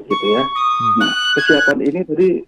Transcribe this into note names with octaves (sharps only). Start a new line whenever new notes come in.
C#6
D#6
F#6
G#6
F#6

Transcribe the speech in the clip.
Gitu ya. Hmm. Nah, kesiapan ini tadi